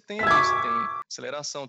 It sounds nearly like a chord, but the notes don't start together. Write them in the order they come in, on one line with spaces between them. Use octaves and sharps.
B6 E6 G#6 D6 C#6